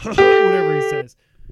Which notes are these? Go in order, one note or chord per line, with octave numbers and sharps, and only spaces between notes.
G4 A4
A4